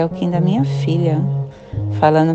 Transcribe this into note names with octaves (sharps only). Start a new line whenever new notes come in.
F#3
D#3
C#3
F#2
G#2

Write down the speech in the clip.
é o Kim da minha filha. Falando